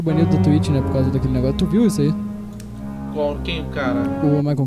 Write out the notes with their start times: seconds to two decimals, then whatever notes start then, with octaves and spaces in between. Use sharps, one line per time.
0.10 G#1 G2 F#3
0.63 F#1 F2 C#3 G3
1.15 C2 B2 G#3
1.68 F#1 E2 B2
2.19 A#1 A2
2.71 C#2 C#3 G#3
3.23 C2 C3
3.75 G#1 F#2 C#3 C#4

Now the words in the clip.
banido da Twitch, né? Por causa daquele negócio. Tu viu isso aí? Qual, quem o cara? O Michael